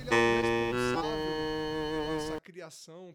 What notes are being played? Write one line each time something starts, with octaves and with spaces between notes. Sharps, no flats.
A#2
A#2
B2
E3
D#3